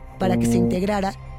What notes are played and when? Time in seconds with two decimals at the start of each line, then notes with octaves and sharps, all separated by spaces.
0.22 A#2